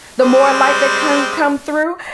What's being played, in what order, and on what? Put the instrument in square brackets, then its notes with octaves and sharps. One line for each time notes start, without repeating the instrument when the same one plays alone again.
[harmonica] G3 G#3 C4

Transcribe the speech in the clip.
The more light that can come through,